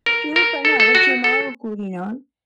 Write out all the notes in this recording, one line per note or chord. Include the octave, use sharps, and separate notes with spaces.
A#4
A#4
A4
A4
F#4
A4